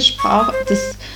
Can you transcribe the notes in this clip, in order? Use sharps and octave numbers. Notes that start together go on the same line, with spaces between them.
C#6
D#6
C5
C5